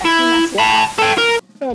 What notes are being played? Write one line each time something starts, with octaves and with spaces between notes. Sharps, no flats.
E4
A5 B5
A4 G5
A#4